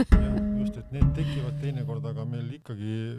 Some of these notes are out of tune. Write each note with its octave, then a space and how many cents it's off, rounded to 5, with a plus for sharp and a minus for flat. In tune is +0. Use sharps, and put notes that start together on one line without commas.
G#3 -5
D3 -15